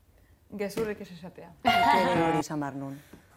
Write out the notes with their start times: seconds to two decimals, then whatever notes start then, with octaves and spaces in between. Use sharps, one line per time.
1.67 F5
1.83 A#5
2.15 E3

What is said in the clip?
Gezurrik ez esatea. Nik ere hori esan behar nun.